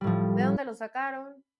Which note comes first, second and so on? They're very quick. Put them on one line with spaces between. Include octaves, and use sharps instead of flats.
G3 A2 F3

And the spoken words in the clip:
¿de dónde lo sacaron?